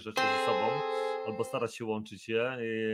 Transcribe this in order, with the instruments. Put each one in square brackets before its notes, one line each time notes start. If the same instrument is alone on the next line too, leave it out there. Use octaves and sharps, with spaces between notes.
[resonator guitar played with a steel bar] C4 [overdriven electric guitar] G#4 [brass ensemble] A4 [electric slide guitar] C5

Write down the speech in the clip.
rzeczy ze sobą albo starać się łączyć je.